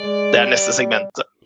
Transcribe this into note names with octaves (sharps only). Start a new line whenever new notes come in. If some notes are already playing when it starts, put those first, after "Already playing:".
Already playing: G#3 D5
G3